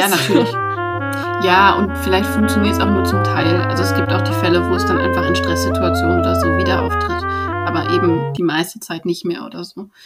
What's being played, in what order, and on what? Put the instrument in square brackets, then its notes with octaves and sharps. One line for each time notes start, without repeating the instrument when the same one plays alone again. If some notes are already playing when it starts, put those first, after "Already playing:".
[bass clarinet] C3
[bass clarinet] A#2 [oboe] A#4
[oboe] G4
[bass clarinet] G#2
[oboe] F4
[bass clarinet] G#2
[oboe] C#4
[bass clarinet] G#2 [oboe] F4
[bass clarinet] F2 [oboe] F4
[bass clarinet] E2
F2
[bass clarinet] E2 [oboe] C#4
[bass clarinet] F2 [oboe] C#4
[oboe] C#4
E4
F4
[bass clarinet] G#2 [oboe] G4
[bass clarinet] A#2 [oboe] C#4
[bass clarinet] G#2
[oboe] C4
[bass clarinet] G2
[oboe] C#4
[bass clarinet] G#2 [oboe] C#4
[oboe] E4
[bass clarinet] F2 [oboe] F4
[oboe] G#4
C#5
C5
C#5
C5
E5
F5
E5
C#5
C5
A#4
[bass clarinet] E2 [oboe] G#4
[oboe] F4
[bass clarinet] F2 [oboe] G4
[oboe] E4
[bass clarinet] G2 [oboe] F4
[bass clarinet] G#2 [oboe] G4
[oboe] A#4
[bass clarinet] C#3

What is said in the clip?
Ja, natürlich. Ja, und vielleicht funktioniert es auch nur zum Teil. Also es gibt auch die Fälle, wo es dann einfach in Stresssituationen oder so wieder auftritt. Aber eben die meiste Zeit nicht mehr oder so.